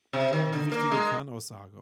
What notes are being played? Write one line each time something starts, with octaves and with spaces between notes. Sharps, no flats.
C3
D#3
D3
A#3
G#3